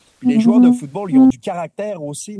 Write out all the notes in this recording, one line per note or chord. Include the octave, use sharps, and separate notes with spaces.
B3
A3
A#3
B3
C4